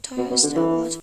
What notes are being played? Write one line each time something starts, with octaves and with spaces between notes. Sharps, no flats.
B2
B2
D3
E3